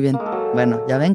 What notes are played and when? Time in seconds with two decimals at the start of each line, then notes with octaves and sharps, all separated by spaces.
0.14 A#3
0.20 G#3
0.26 A4
0.32 F#3